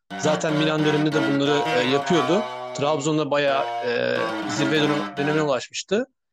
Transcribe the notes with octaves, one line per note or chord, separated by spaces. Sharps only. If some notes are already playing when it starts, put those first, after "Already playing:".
F#2
F2
F2
F#2
G#2
A#2
D#3
D3
C#3
C3
B2
A#2
A2
G#2
G2
G#2
G#2
G2
F#2